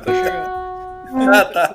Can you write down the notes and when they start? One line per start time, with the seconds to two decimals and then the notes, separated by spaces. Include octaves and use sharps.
0.08 F#4
1.11 C4